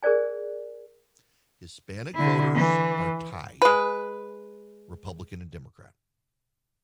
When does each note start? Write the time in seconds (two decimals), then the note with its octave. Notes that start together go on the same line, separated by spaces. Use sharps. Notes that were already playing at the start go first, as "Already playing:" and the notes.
0.03 G#4 A#4 C5 D5 G#5
2.15 D3 E4
2.55 E3
3.62 G#3 B4